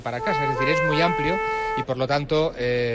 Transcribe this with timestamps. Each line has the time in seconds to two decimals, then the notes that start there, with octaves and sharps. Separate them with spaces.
0.18 A4
0.56 C5
0.91 A4